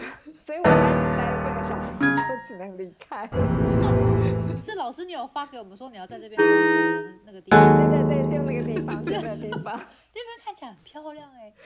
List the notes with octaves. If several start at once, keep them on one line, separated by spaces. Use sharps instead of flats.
D#1 A#1 D#3 B3 E4 A5
C#3 G#6
A#5
F1 A#1 F2 A2 C3 E3
E3 D#4 G#4
D#2 F#3 G#3 A4 F#5 G#5